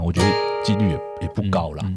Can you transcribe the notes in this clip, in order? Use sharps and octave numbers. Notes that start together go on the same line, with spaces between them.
G#4 A#4 D5 D#5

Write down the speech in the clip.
我觉得几率也也不高了。